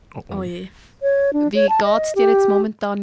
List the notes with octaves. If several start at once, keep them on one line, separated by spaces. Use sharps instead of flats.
C#5
D4
C#5
A5
D#5
G4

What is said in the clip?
Oh, oh. Oh je. Wie geht es dir jetzt momentan